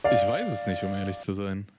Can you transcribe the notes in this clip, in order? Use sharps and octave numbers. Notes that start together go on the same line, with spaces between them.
D5 F5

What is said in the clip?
Ich weiß es nicht, um ehrlich zu sein.